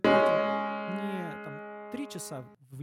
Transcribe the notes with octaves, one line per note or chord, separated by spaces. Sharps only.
G#3 C#4